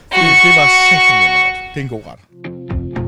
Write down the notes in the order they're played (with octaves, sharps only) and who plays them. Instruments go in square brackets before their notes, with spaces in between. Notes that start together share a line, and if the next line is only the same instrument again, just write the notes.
[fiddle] F#4 C#6